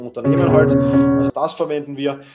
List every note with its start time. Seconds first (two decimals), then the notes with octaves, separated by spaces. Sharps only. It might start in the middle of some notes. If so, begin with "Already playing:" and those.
0.24 C#3 C#4
0.33 B2
0.41 A#2
0.47 E2 B2
0.70 C#4
0.93 C#4